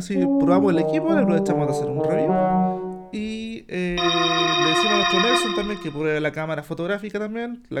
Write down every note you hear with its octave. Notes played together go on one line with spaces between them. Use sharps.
C#4
D#3
G3
D3
D#3
F#3
F4 D#6 A#6